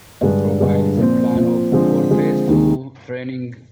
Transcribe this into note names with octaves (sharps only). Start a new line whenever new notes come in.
G2 D3 G#3 D4
G2 D3 G#3 D4
A#2 F3 C4
A#2 F3 C4
D3 F3 G#3 C4
D3 F3 G#3 C4
D#2 D#3 G#3